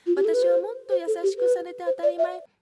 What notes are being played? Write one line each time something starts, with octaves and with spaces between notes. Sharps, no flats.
F4
G4
A4
B4
C5
C5
A4
G4
B4
C5
D5
E5